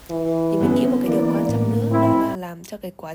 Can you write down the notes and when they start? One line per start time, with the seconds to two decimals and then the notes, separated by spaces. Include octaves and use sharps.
0.10 E3
0.60 D3 B3 C#4
1.05 E3 A#3 D5
1.49 A2
1.90 C4 E4